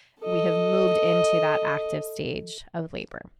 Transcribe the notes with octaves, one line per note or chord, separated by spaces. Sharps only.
A4 D#5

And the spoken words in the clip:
we have moved into that active stage of labor.